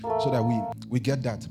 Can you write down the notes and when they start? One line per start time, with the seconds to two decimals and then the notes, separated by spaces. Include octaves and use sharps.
0.04 A#3
0.07 A4
0.10 A3